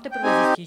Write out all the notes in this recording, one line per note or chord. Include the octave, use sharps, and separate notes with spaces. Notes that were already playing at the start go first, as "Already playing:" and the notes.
G5
C4 D#4 G4 G#5